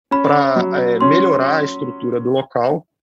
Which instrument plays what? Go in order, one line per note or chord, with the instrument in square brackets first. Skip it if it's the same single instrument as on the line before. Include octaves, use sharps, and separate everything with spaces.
[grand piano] C#4 [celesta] B5
[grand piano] F#3
[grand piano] C#4 [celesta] C6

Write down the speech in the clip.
para é, melhorar a estrutura do local